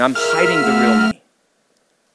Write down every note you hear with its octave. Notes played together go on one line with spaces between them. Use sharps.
F4 G#4 A#4 E5 F6
A3 F#5